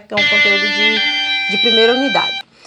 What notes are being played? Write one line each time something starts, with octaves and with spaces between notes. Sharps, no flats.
D4
G5